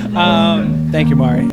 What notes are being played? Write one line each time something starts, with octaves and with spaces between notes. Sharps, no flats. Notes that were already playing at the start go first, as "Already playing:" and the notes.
Already playing: A#2 G#3 B3
D#5
A#2 G#3 B3 C#5
D#2 D#3 A#3
D#2 D#3 A#3
B2 F#3 A#3 C#4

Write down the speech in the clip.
Um, thank you, Mari.